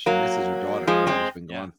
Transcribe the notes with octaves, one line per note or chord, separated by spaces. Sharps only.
F#3 A#3
F3 G#3
G#3 C4